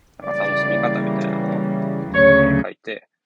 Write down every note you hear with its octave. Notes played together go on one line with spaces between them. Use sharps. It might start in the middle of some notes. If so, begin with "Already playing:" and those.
C#3 E3 G3 A#3 D5
D2 C#3 F#3 C#5